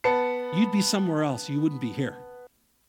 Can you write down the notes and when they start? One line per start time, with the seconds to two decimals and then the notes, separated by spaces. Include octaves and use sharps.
0.04 B3 B4 A5 C#7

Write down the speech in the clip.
You'd be somewhere else, you wouldn't be here.